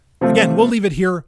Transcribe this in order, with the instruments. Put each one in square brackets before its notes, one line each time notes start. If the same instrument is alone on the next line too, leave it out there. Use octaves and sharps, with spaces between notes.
[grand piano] C3 F3 A3 C4 F4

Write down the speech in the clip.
again, we'll leave it here.